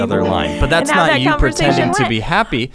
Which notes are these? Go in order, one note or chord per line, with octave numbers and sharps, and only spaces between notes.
F3 A3 D4
F3 C4 F4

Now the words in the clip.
other line. But that's not that you pretending to be happy.